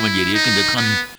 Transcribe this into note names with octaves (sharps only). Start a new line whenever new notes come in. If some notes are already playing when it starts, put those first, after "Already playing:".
Already playing: E4
D#4
B3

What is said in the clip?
want jy reken dit gaan